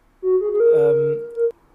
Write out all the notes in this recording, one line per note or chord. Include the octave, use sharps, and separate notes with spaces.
F#4
G#4
G#4
A#4
A#4